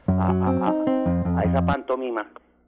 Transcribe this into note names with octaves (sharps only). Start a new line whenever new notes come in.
F#2
F#3
C4
D#4
C4
F2
F2
F2